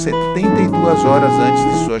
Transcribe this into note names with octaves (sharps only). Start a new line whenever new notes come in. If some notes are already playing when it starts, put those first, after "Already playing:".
Already playing: E3
B4
F#2 A4
G#2
F#2
G#4
B2
C#3
D#3
E3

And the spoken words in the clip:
72 horas antes de sua